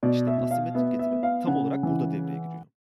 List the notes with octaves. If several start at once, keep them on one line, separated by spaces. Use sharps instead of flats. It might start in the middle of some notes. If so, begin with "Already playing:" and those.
B2 D5
E5
B2
F5
B3 E5
E5
B3
F5
C#3 F#5
E3